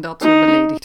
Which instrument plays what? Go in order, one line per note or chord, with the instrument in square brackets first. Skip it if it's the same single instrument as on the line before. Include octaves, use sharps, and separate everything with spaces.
[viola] D#4